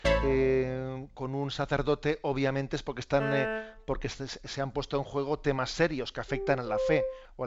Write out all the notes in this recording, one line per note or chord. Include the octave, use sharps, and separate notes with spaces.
A1 C5 C#5 E5 A5 B5
A3
G4
C5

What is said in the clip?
con un sacerdote, obviamente es porque están porque se, han puesto en juego temas serios que afectan a la fe o a